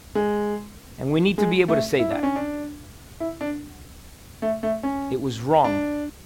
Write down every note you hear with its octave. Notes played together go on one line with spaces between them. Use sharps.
G#3
G#3
A3
E4
D4
C#4
D4
E4
D4
A3
A3
C#4
D4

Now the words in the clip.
And we need to be able to say that. It was wrong.